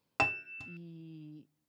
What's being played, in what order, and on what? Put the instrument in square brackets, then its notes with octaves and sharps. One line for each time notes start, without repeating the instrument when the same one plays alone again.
[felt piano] E7